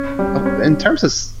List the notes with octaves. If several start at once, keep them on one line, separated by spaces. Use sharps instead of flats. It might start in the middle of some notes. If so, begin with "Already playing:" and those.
Already playing: C#4
G3
C#4